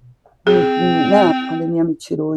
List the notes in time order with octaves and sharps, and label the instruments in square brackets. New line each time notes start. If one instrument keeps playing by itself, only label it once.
[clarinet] C4 [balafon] G#4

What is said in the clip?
me, né, a pandemia me tirou